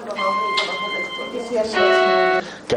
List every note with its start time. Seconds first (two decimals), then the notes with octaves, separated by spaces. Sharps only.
0.16 C6
1.74 F#4 C#5 E5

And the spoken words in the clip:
conoce y conoce la historia. Que